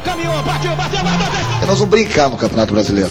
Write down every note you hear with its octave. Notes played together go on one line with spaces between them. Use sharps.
D3
F3
D3
A#2
C3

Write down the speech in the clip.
Caminhou, partiu, bateu, bateu! Nós vamos brincar no Campeonato Brasileiro.